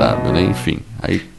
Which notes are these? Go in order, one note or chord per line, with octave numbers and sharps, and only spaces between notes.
B2 D#5
F#3
B2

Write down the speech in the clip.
agradável, né? Enfim, aí